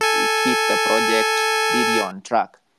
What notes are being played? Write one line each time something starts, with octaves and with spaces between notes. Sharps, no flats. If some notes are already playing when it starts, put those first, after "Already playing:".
A4 G#5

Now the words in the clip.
We keep the project really on track.